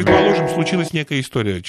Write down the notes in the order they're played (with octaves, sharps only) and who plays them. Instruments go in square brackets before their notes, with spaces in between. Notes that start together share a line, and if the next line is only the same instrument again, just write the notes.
[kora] D#3 E3 F#3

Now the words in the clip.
предположим, случилась некая история.